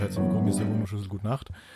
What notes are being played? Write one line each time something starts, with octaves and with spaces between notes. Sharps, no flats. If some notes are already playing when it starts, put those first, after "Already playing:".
Already playing: F#1
F#2 E3 B3 C#5
G2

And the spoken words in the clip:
herzlich willkommen, hier ist der Wohnungsschlüssel, gute Nacht,